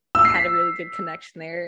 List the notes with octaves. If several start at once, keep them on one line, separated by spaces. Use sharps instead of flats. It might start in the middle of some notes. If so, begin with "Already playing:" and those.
E6
C7
B6